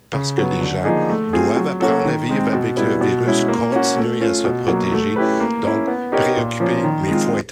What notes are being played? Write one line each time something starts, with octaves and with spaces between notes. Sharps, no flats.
C#3
F#3 B3
D3
F3 A#3 D#4 G#4
A3
C4 F4 G#4
F#3
A#3 C#4 F#4 A4
D#3
G#3 C4
B2
G3 B3 E4
B2
G#3 C#4 E4
A#3
C#4 F#4
A3
C#4 F4
B2
F#3 A#3
A3
C#4 E4 G4 B4
A#3
C#4 E4
B3
D#4 G4 A#4 C#5
A#2
F3 A#3 C#4
D#3
G#3 C4 F4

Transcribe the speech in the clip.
parce que les gens doivent apprendre à vivre avec le virus, continuer à se protéger. Donc, préoccupé, mais il faut être